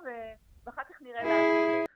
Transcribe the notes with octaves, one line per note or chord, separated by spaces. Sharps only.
E4 G#4